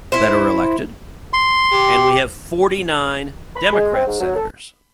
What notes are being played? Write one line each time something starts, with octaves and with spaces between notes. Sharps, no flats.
E4 C5
C6
G4
B5
G#3
C4
G#2
F#3
A4